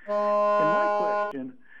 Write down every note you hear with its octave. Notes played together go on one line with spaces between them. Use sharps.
G#3